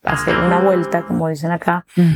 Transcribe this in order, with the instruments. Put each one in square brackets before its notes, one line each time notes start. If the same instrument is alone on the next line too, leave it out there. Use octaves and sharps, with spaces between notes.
[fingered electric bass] C#2 D3 [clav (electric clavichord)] G#3 A#3
[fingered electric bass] D2 [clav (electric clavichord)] E3 A#3 C4
[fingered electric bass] G#3 [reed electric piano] C#4 G4 C5